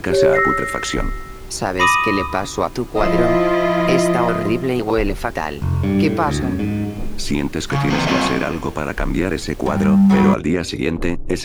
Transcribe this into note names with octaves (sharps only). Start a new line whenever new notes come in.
G4 C#5
E6 A#6 C7
B5 D6 D#6 A#6 D#7
F3 E4 F4 D#5
F1
G2
A2
D2
F#2
G#2
C#3
E3 C4 B4
F#3 C4 D#4 F4 B4 D#5
G2
G2 C#3 F#3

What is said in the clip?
casa a putrefacción. ¿Sabes qué le pasó a tu cuadro? Está horrible y huele fatal. ¿Qué pasó? Sientes que tienes que hacer algo para cambiar ese cuadro, pero al día siguiente, es